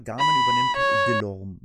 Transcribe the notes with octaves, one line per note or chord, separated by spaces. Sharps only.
B5
C#5